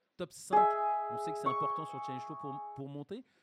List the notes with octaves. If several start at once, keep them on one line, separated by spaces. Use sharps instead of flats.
G#4 E5
C#6